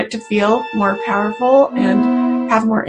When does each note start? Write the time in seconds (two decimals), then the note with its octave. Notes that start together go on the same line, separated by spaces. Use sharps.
0.13 A#4 A5
1.68 B3 E4 C5 E5